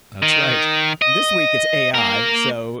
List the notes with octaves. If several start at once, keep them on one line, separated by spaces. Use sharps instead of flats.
D#3
D#5
A#3 A#4